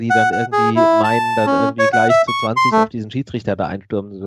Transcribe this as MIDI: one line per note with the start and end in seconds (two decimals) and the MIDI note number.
0.10 0.30 78
0.32 0.45 78
0.52 0.70 68
0.76 1.02 64
1.04 1.46 81
1.46 1.69 61
1.79 1.89 73
1.93 2.08 78
2.09 2.22 76
2.28 2.46 85
2.57 2.69 84
2.72 2.83 57